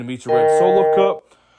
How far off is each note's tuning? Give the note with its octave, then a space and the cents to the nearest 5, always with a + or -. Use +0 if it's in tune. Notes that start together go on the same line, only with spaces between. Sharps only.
A#4 +0 D#5 +0 G5 +0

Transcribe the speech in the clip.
him a red solo cup,